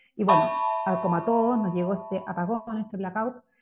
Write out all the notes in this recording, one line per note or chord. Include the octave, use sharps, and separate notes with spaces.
E5 A5 B5 C#6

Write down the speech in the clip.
y bueno, como a todos nos llegó este apagón, este blackout